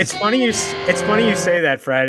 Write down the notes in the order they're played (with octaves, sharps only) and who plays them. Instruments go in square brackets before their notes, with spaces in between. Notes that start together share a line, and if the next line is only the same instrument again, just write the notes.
[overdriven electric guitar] F#4
G3 F4
[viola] F3 C#5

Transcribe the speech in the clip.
It's, it's, funny you it's funny you say that, Fred.